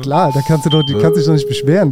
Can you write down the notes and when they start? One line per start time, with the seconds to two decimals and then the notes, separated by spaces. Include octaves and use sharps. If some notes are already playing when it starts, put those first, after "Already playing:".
0.13 A5
0.71 G7
0.94 G#4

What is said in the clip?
klar, da kannst du doch, die Ja. kannst dich doch nicht beschweren.